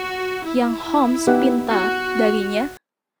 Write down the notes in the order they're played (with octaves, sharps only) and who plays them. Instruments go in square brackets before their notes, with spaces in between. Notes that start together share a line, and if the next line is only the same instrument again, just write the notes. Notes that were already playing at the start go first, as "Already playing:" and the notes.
Already playing: [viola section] F#4
E4
[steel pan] B3 D#4 G4 B4 F#5
[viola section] F#4